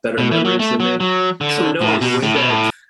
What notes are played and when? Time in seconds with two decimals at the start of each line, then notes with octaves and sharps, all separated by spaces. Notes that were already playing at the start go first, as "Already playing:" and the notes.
0.18 B2
0.31 E3
0.45 F#3
0.59 A3
0.80 F#3
1.00 F#3
1.41 D3
1.81 A2
2.01 B2
2.23 A2
2.35 B2
2.50 A2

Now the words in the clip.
better memories than me. But I know probably. they said.